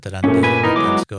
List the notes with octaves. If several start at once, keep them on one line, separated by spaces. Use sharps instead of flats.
A#2 A3 C#4
B4 G#5
E3 B3 D#4 A#4
F#3 G#3 D6